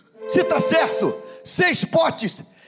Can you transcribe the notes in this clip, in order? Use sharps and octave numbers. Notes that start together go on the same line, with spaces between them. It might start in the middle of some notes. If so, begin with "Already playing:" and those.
A3 C5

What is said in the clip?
Se está certo, seis potes,